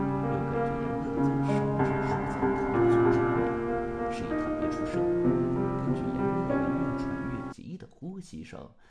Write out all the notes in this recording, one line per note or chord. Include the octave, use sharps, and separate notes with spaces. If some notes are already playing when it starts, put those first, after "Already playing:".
Already playing: C#3 G3
A#3
A#3
A#3
C#3
G#3
C2
C2
C2
A#2
C2
A#3
A#3
A#3
D#4
D#4
F3
C3
G3
C3
G3
C#4